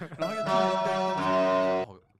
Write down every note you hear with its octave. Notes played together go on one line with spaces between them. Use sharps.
E5
F#3
F#3
F#2